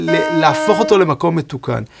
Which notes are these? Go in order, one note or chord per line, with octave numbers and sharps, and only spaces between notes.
D#4